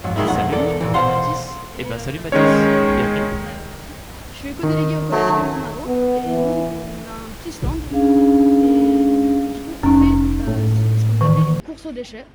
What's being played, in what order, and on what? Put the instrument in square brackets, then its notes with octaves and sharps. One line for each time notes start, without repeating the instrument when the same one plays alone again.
[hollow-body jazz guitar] F2 G#2 F#3
A#2 D#3 F3 G#3 D#4 E4
B1 F2 F#5
E2 A4 A#4 D5
A#2 E3
B2 C5 F5 F#5 C6
[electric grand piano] D#3 G#3 C#4 C#5
[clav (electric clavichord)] D#3
[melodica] F#3 A3
[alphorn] B3
E3
[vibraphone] C#4 D4 G#4 F5
[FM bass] F1 [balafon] C#4 D#4
[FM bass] A2
[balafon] D#3 E3